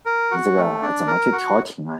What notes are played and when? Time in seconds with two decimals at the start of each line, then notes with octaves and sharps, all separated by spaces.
0.06 A#4
0.31 F#4
0.56 A3
0.82 D4
1.07 A#4
1.32 F#4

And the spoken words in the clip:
你这个怎么去调停啊？